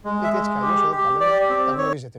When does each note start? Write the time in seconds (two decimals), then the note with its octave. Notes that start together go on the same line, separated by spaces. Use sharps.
0.05 G#3
0.24 E5
0.33 G#3
0.62 G4
0.91 G4
1.20 G4 D5
1.50 C4
1.78 C#5